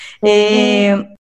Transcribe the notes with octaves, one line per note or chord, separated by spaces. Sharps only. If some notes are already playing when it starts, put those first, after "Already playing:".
G#3
B3